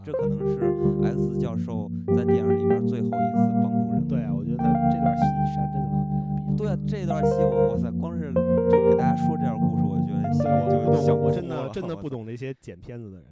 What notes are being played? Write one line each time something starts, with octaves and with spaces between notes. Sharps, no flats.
C5
D2 D3 G3 A#4
G4
F4
D2 D3 G3
G2 F3 A#3
G2 F3 A#3 G4
G4
G4
A#2 G3 A#3 G4
F5
A#2 G3 A#3
D2 D3 F3 A#3
D2 D3 F3 A#3 G5
F5
F5
D2 D3 G3 G5
D2 D3 G3
D2 D3 G3
D2 D3 G3 F5
A#4
C5
A#4
F2 F3 A#3
F2 F3 A#3 C5
A#4
A#4
G4
G2 D3 F3 A#3 G5
G2 D3 F3 A#3
G2 D3 A#3 F5
D5
F5
G4
G2 D3 A#3 A#4
A#4